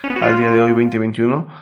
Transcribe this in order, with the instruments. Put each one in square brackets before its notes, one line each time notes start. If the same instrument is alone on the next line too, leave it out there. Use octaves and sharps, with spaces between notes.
[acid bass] C#4
B3
F#4
F4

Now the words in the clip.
al día de hoy, 2021.